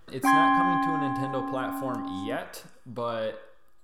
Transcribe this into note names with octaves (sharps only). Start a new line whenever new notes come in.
C#4 G5 C6 G#6